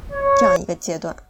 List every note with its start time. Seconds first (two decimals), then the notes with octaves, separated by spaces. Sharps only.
0.12 C#5